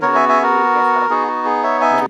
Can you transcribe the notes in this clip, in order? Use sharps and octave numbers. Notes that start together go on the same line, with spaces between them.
B3 F#4 A#4 C#5
E5 G#5
E5 G#5
F#4 A#4
B3 D#4 F#4 G#4
F#4
G#4
C#5 E5
E5 G#5